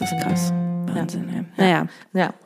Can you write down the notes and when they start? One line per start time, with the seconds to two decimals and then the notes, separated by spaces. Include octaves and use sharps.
0.02 F#5
0.29 F3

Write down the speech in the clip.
das finde. krass. Wahnsinn, ja. ey. Naja. Ja.